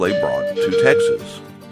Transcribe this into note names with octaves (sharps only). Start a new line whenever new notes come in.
D5
A#4
A#4